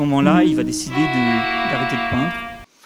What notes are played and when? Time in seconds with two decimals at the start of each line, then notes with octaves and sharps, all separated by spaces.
0.23 F#3 D#4
0.88 E4 F#4
1.26 A#3